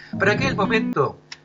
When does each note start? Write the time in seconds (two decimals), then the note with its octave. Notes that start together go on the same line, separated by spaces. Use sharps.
0.13 G#2
0.20 A#2
0.27 B2
0.35 C#3
0.43 D#3 F#3
0.65 B3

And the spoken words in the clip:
Para aquel momento,